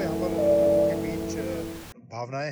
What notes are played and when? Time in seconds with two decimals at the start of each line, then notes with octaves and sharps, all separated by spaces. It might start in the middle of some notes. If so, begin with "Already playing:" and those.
Already playing: F#2 E3 A3
0.39 D5